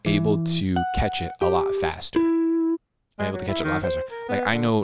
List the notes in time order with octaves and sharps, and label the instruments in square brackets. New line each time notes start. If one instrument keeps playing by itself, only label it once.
[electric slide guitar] E3
F#5
G4
E4
[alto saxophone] G#3
F#3
E4
D#3
C5
A#4
B3
D3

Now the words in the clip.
able to catch it a lot faster. I'm able to catch it a lot faster. Like I know